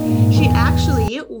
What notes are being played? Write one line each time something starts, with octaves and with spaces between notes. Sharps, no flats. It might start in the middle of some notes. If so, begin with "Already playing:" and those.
Already playing: A#2 D#4
G#2
E2